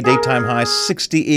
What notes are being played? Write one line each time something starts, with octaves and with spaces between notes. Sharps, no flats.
G#4 A#4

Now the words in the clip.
Daytime high 60